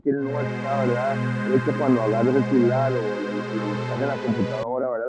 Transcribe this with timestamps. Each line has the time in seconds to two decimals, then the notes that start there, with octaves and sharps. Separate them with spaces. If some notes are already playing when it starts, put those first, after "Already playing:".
0.17 B2 G#3 C5
0.63 C5
1.10 C5
3.42 A4
3.88 B2 G#3 B4